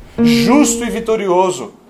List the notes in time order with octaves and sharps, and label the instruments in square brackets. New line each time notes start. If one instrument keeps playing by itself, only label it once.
[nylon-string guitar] A#3